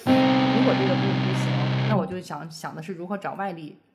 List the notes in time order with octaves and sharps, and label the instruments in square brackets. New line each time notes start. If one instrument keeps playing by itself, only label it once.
[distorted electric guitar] C2 D#4 [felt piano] C4